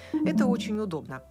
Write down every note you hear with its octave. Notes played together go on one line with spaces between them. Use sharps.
D#4
F#3
A3
G3